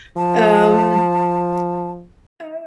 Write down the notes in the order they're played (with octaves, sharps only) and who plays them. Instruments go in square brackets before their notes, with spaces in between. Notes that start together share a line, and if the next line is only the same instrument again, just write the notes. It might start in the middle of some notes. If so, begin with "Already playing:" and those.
[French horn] F3 [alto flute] A5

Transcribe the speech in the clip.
ähm, äh,